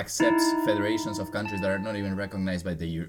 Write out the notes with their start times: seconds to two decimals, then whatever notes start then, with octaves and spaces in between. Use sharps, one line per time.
0.20 D#4 E4
1.45 A5